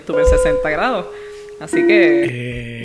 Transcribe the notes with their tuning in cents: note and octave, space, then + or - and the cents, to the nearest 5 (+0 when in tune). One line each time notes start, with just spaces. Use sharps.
B4 +45
G#4 +0
F4 -35